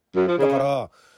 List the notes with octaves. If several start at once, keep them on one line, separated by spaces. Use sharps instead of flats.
F#2
F3
C#3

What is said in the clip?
だから、